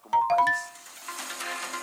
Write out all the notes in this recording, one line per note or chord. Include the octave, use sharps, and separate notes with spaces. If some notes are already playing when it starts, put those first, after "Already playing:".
A#5
C6
F5
B5
A6